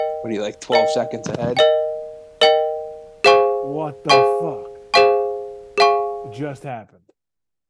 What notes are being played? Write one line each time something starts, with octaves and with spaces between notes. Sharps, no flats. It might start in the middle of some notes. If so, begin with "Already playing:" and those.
Already playing: A#4 D#5 G5
A#4 D#5 G5
A#4 D#5 G5
A#4 D#5 G5
G#4 C5 F5 G#5 C#6
G#4 C5 F5 G#5 C#6
G#4 C5 F5 G#5 C#6
G#4 C5 F5 G#5 C#6